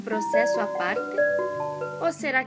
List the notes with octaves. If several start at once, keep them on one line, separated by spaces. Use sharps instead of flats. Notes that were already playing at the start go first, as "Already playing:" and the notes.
E4
D5
F#4
F#5
B4
D5
F#4
A5
B4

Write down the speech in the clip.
proceso aparte? ¿O será